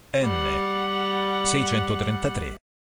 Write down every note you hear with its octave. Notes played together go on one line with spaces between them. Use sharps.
G3 F#5